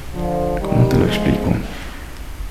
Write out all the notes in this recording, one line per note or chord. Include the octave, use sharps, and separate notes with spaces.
D3 F3
D#3 G3
F3 G#3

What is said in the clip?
¿Cómo te lo explico?